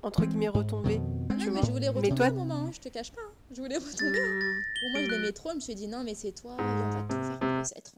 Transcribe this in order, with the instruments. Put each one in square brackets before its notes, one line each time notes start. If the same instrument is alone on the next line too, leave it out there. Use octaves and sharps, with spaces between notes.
[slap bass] E3 G#3 C4
G#2
F2 B2 D#3
G#3 C4
A2
C3
[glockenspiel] A6
A#6
A6
G7
D7
F#6
[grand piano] G#2
C3
C3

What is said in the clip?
entre guillemets, retomber. Ah non, tu mais vois. je voulais Mais retomber toi- un moment, hein, je te cache pas. hein. Je voulais retomber. hein. Hmm. Pour moi, je Hmm. l'aimais trop. Je me suis dit, non, mais c'est toi, viens, on va tout faire pour être